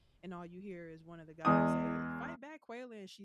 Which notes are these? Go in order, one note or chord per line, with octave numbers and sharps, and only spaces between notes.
E2 G#3 D#6